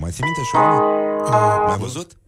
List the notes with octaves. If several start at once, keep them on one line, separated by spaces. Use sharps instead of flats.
B5
D#3 G#3
G#3